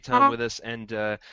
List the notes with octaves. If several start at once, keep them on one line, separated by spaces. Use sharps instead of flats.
B3
C#4